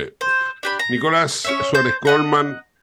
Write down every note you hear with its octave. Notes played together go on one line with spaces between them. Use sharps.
C5
D4 G4 B5
A#5
C#4 C#5 E5
C5 A5 G6
D#5 F#5 A#5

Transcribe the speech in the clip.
Nicolás Suárez Colman,